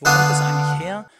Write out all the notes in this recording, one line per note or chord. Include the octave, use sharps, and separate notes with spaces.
D3 B3 D4 F4 C6 D#6